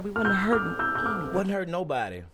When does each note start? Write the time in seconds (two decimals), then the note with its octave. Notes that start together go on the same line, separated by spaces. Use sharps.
0.16 F6
0.25 E6 G6
0.52 D6 F6
0.79 E6 G6
0.95 G6
1.06 D6 F6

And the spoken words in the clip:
We wasn't hurting anybody. Wasn't hurt nobody.